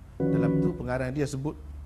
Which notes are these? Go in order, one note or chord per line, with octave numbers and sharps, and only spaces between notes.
D3 D#3 F3 C#4 F#4 B4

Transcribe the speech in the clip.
Dalam tu pengarang dia sebut